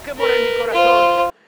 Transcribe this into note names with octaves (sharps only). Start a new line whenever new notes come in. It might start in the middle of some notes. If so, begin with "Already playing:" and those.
A#4 B4
F4 C5